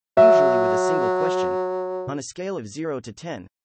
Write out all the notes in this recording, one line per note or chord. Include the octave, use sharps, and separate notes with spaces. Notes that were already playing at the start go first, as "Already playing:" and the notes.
F#3 E5